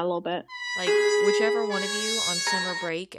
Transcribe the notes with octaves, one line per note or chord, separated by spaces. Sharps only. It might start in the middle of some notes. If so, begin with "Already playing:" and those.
B5
G#4
C#5
A#5